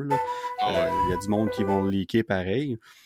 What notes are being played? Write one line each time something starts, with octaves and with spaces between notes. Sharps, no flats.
B4 A5
B5
B5
F#5
B4 E5
B5
C5
B4
G4
B4 A5